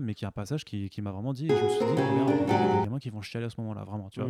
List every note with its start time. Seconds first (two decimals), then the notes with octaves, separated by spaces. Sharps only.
1.49 F#4 G#4
1.80 C4 A#4
1.97 C#3 G4
2.28 D4 A#4
2.47 G#2 F#3 G4